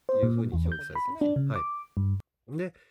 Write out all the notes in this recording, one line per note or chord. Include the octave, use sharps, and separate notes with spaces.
C5
A#2
E2
G6
B5
D4
C#3
D6
G2